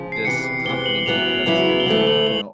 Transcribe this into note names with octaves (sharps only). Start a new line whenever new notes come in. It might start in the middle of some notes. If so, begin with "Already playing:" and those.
Already playing: C#3 F3
C7
E2 C3 E3 C#7
E2 C3 E3 G7
F#7
E2 C#3 F#3 B3 E4 F7
E2 C#3 F#3 B3 E4
G7
D2 C#3 E3 A3 F#7
F#7
F#7